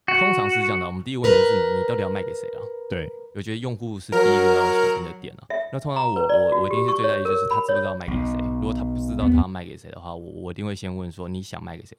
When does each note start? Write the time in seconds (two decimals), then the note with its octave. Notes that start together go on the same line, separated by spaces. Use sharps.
0.08 F#4
1.24 A#4 B4
4.12 F#3 A#4
5.50 E5
5.96 A#5
6.16 B4
6.29 D5
6.52 F#4
6.71 G4
6.88 C#6
7.04 C#5
7.25 A#4
7.51 B5
7.69 C#5
8.08 B1
9.22 D#2 B3